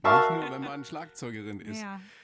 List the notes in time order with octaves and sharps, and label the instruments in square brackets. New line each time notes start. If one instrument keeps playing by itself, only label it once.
[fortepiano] F#4 A#4 E5 F5 A5 C#6